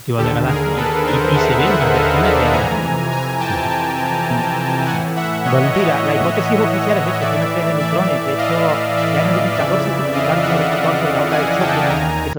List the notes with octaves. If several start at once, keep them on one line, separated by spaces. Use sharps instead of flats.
D#2 D3 G4 A4
G#4 A#4
A4 B4
A#4 C5
E5 F#5
E5 F#5
D#5 F5
D5 E5
F2 C3 E3 G#5 A#5
G#5 A#5
G5 A5
A2 E3 F#5 G#5
E5 F#5
C#5 D#5
C#5 D#5
A2 E3 D5 E5
D5 E5
D#5 F5
D5 E5
F2 C#3 E3 D5 E5
D#5 F5
E5 F#5
E5 F#5
F#5 G#5
G5 A5
D#2 D#3 G#5 A#5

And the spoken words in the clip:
activos de galaxias, y, se ven variaciones de año a año. Vale. Sí, la, hipótesis oficial es eso, que una serie de neutrones. De hecho, ya en el 2014 se publicaron unos resultados sobre la onda de choque que se